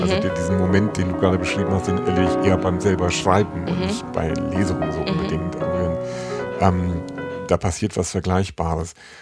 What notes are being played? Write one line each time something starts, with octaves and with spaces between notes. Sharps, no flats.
F#1 C#5
B4
F#2
G#4
D#3
D#4
D#2 D#4
C#4
D#3 D#4
D#5
F#3 C#5
B4
G#4
B1 F#4
G#4
B2
F#4
F#3 C#4
D#4
F#1
F#2
D#3
C#2
C#3
F#3
B1 B3
B2 C#4
F#3 D#4
D#2 D#5
D#3
F#3
B1 C#5
B2
F#3
G#4
G#1 B4
F#2
C#3
F#1 B4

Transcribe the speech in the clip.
Also Mhm. die, diesen Moment, den du gerade beschrieben hast, den erlebe ich eher beim selber Schreiben und Mhm. nicht bei Lesungen so Mhm. unbedingt. Irgendwie. Und, ähm, da passiert was Vergleichbares.